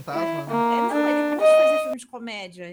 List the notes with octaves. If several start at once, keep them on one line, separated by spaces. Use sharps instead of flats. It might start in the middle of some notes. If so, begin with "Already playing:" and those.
E4
A#3
D4
D#5